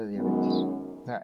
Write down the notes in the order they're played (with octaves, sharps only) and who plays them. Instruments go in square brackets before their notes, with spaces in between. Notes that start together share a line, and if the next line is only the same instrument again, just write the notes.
[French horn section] F#2 D#3 G#3 B3